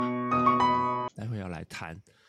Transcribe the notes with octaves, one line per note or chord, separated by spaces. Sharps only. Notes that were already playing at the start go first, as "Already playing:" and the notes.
Already playing: B2 C#6
B2 D#6
C#6
B5